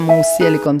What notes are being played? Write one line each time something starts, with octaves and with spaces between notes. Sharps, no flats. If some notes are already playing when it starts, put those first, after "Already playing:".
Already playing: E4 A#4
E5 G#5
D#4 G#4 B4